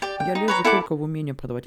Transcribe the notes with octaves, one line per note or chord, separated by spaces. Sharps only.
G4 D5
G5
D#4
B4 C#5 A#5
E4 A4 F#5 D6